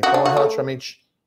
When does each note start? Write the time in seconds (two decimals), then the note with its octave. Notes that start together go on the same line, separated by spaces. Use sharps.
0.03 F#4
0.14 D4
0.25 F#4
0.37 A3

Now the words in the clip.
Então é relativamente